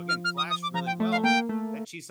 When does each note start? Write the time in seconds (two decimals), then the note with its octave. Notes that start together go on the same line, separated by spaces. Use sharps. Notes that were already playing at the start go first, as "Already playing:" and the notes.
Already playing: F3
0.09 F6
0.24 F6
0.37 D#6
0.50 D#6
0.63 D6
0.74 F3 A#5
0.86 G5
1.00 A3
1.12 F5
1.24 A#3 G5
1.49 A3